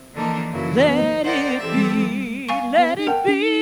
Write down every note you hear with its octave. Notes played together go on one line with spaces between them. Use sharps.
D3 E3 F3 A#3 D4 D#4
F#2 C#3 E3 F#3 A#3 E4
A#4 C5
A#4 C5 D5 D#5 F#5 G5
E3 C4 E4 G4 A4 E5
F5 G#5 C#6
A#4 F#5 G5 A5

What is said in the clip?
Let it be, let it be,